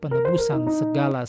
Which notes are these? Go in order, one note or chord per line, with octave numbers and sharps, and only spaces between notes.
A#4
C5
A#4
D#4
D#4